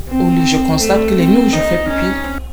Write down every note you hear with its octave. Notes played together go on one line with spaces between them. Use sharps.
C4
A3
C4
D#4
C#4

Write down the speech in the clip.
au lit, je constate que les nuits où je fais pipi,